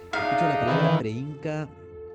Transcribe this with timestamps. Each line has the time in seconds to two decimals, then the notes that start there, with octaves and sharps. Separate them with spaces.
0.13 D4 D#4 G#4 E5 F5
0.67 D#3 E3